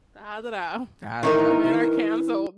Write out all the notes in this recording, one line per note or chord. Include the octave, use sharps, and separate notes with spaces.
D#3 E3 D#4 A#4